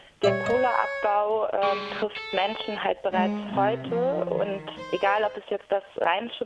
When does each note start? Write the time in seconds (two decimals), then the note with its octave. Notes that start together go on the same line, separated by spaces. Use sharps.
0.24 G3 C#5 D5 E5
0.46 D#5 A#5
1.63 G3 G#3 G#4
2.16 A4
3.12 G#3
3.53 C3
3.88 F3
4.31 D#3
4.76 C5